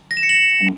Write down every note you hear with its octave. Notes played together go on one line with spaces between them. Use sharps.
A#6
E7
C#7
F#7